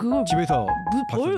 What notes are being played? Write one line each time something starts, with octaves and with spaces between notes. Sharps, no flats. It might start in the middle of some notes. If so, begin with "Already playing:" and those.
E5
F#5
F#5
G#5
G#5